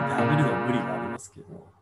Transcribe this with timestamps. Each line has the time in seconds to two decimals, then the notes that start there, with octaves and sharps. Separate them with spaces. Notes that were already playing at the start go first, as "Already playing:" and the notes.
Already playing: A#2 C#3
0.18 A#2